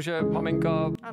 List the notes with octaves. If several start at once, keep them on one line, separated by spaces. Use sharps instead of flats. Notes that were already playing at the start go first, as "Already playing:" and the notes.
C#2 C#3 E3 G#3 G#4
C#2 C#3 E3